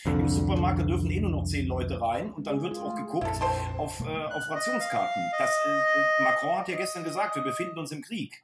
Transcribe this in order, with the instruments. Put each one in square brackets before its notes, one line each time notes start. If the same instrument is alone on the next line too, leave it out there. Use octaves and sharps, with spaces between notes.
[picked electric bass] C2 F2 D3
[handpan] G#3
G#4
F4
A3
[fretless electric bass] A#1 F2 [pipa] E4 A4
[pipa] C5 G5 A5
[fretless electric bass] B2 G#3 A#3
[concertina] F#6
D#5
F5
D#5
[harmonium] D#5